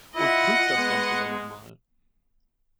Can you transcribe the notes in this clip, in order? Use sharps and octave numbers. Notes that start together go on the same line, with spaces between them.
E4 F4 D#5 F#5
G#3 B3